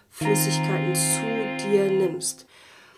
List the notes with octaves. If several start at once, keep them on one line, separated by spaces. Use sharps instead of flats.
D#3 C4 F4 A#5